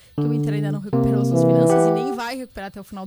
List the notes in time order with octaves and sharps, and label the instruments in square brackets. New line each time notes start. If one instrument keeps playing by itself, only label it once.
[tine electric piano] D3
C3 A#3
[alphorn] E3
[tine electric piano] G4 F#5